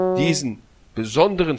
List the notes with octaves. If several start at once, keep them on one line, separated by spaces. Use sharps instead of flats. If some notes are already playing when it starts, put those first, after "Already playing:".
Already playing: F#3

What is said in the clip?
diesen besonderen